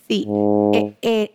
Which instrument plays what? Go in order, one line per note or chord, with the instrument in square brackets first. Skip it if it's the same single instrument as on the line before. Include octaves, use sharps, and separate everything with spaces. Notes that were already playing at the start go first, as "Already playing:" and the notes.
[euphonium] G#2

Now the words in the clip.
Sí, eh, eh,